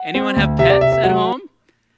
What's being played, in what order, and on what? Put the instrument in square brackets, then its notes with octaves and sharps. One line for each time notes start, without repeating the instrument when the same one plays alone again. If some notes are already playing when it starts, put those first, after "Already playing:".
Already playing: [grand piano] F#5
C4
D2
C3 E5
D5
C3 E5
E5
F#3 F#5